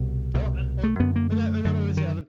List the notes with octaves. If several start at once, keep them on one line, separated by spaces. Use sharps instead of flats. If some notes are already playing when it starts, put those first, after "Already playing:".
Already playing: C2 B2 G3
C2 B2
A3
F#2 D3 B3
A#3
A3
F#2 D3
D#3